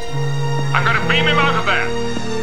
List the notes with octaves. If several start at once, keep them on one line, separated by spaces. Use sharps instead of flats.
C#3
E3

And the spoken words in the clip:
I'm gonna beam him out of there.